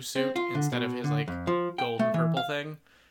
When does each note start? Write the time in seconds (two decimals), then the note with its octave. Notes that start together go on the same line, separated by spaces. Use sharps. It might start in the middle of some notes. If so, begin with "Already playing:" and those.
0.16 C4
0.36 F4
0.55 D3
0.72 B2
1.04 D3
1.28 F2
1.47 F3
1.78 G5
1.99 A3
2.14 E3
2.37 F5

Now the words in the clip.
suit instead of his like golden purple thing.